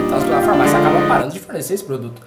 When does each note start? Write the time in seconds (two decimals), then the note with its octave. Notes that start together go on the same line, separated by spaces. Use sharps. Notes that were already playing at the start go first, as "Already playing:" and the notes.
Already playing: A#2 G3 D4 D#4
0.20 F4
0.31 G4
0.43 F4
0.53 D4
0.64 D3 F3 G#3 D4
0.75 F4
0.86 D#4
0.98 D#4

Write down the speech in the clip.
Então, a farmácia acaba parando de fornecer esse produto.